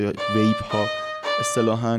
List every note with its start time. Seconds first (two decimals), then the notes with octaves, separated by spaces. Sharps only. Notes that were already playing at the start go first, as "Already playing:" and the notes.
0.17 D5
0.69 D#5
1.23 D5